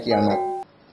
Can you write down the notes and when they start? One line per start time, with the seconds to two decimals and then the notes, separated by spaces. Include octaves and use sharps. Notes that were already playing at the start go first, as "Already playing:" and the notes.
0.11 A#4 C#5 G#5
0.31 F#4 G5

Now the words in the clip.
kiamat.